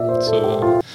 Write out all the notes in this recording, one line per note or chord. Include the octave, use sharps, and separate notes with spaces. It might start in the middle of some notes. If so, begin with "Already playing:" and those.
Already playing: A#2 D5 E5
C5
A4
G4
F4